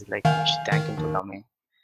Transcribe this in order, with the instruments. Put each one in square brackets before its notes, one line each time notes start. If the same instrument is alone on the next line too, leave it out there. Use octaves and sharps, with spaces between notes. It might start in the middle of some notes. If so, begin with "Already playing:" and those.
[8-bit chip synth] D#3 [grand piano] F5 G#5 G6
[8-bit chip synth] D#3
[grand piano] D#2